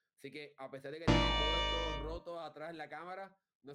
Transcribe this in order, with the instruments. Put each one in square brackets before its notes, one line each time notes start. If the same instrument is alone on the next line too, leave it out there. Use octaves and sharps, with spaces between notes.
[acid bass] G#1 [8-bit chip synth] A#2 E3 D4 [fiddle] D#4 D5